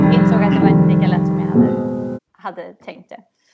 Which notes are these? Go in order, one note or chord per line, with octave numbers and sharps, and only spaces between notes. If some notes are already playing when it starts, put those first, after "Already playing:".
Already playing: F2 C3 D#3 G3
F2 C3 D#3 G3
B2 G#3 C4